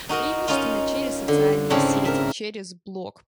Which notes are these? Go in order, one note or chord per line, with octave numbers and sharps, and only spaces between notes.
D#4 F#4 A#4 D#5
C#4 D#4 F4
D3
G#2 C#3 C4 D4 E4
A#4 E5